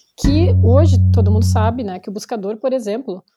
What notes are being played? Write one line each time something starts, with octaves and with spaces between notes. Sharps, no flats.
F#2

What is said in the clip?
que hoje todo mundo sabe, né, que o buscador, por exemplo,